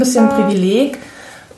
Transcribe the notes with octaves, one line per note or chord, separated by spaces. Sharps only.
C#4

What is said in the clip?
bisschen ein Privileg